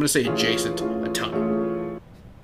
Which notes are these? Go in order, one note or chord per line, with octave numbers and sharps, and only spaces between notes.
E3 A3 C#4 F4 G#4
E3 A3 C#4 F4 G#4
E3 A3 C#4 F4 G#4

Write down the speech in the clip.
gonna say adjacent a ton.